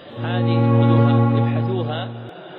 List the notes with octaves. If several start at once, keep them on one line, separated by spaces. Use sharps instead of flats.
A#2 C#4